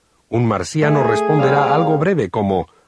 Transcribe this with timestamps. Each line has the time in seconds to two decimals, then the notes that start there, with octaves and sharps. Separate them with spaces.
0.82 A3 G#4
1.39 G3 C4 F5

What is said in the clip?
un marciano responderá algo breve como